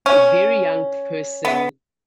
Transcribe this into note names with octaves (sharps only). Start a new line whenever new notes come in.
C#4
B3